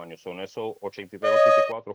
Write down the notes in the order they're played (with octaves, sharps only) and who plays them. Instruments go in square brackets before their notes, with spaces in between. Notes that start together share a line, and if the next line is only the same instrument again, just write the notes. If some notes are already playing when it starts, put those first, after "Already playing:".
[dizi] C#5 [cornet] D#5